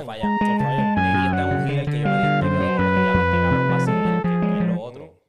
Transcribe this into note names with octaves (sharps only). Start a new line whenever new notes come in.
G#3 A#5
G#3
C#3 A5
G#3
F#2 G#5
F#2
F#3 F#5
C#3
D3
D3
G3 F5
D3
F#2 C5
F#3
F#2 B4
F#3
F2
F3
C3
F3
G#3 A4
F3
F3 G#4
G#3
F3